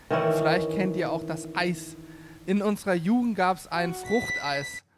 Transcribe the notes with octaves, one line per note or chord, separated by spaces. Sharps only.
D#3 E3 C#4 E4
F#4
B6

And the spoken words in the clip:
Vielleicht kennt ihr auch das Eis. In unserer Jugend gab es ein Fruchteis.